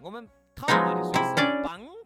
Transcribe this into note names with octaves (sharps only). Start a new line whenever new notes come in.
F3 F#3 G#3 B3 D#4
C3 E4
C#4 D4 D5